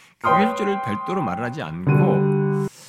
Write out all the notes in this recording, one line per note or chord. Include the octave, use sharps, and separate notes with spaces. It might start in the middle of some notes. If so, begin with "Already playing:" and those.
B4 C#5 G5 C6 D#6 F6
D3 G3 F#4 D#7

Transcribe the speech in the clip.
귀결절을 별도로 말하지 않고